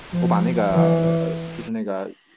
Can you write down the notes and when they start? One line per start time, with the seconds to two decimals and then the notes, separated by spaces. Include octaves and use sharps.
0.13 F3
0.73 E3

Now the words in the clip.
我把那个呃就是那个